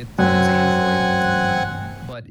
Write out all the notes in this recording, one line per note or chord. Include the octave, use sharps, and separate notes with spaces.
F#2 C4 F#5 G#5